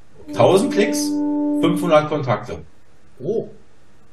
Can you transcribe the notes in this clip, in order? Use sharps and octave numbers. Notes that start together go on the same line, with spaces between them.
G2 D4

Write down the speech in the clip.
Okay. 1000 Klicks, 500 Kontakte. Oh.